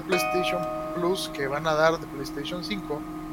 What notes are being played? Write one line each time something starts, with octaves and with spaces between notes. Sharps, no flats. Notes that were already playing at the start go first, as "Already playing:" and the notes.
D#5 F#5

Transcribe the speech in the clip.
de PlayStation Plus que van a dar de PlayStation 5